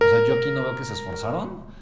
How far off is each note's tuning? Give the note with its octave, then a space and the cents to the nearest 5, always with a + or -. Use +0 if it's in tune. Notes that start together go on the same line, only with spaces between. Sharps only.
A#4 -5